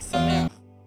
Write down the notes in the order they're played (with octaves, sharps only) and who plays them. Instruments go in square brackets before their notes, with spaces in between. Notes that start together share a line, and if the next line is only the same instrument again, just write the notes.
[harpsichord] E2 F4
F#4